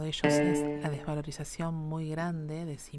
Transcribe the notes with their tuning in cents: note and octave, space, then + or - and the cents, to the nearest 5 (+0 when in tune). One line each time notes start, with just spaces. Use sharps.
D3 +5